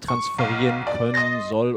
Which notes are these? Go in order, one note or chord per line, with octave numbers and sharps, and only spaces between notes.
C#6
B1 F5
D5
D#5 C6 A6 A#6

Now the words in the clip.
transferieren können soll